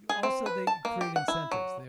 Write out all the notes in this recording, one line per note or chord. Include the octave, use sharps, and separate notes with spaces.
G#4
C4
B4
A5
A#3
G4
F#5
E4
F#3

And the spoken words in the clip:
also, they create incentives. The